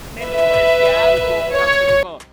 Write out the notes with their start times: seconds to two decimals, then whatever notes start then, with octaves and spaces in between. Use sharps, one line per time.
0.23 B4 E5
1.53 C#5